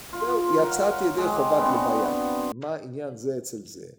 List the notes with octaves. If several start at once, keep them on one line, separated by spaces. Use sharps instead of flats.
F4
A#4 C#5 F5 F#5
G#3 G4
B3 C4 D4 F#4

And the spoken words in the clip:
זהו, יצאתי ידי חובת לוויה. מה עניין זה אצל זה?